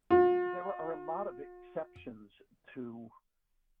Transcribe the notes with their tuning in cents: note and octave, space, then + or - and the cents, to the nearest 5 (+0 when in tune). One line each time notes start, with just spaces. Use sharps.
F4 +40